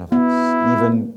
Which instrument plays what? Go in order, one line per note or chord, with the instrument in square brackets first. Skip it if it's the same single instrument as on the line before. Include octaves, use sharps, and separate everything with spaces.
[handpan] B3 [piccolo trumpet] E4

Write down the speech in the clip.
of us, even